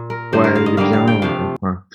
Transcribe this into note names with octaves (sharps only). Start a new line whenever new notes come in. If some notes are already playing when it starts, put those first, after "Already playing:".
Already playing: A#2
A#4
G2 D3 A3 C5
A#4
F5
D#5
D3 G3 A#3 F5
F5
G5
C3 F3 A3 F5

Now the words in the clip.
ouais, il est bien. Euh,